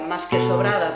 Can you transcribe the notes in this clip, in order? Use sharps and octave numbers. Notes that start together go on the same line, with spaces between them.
B2 A4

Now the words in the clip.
más que sobrada